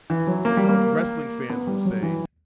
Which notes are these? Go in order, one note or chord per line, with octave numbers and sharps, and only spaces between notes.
E3
F#3
A#3
G3
A#3
B3
G3
F#3
E3